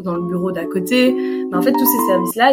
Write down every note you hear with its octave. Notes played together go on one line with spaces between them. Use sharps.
A3 C#4 F4 G#4 C#6
D4 F#4 A4
C4 D#4 F#4
B3 D4 G4
A#5
B5
B3 E4 A4 C6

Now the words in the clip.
dans, le bureau d'à côté. Mais en fait, tous ces services-là,